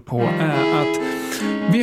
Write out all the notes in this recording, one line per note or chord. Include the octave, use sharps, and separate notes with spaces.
D#3 F3 G3
E4 G#4
C4 A4
G#3 C#4 D#4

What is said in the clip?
på är att vi